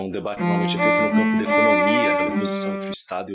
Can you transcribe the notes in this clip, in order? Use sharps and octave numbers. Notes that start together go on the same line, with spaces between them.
F3
D4
A3
D4
G3